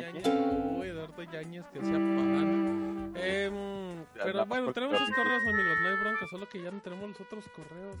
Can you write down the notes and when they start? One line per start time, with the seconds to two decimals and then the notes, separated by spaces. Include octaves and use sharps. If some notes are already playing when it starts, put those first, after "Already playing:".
0.24 C4 C#4 A4 B4 F5 G5
1.80 G3 E4
4.93 G#4 F7
5.11 C5 A#6
5.53 A4
6.13 D6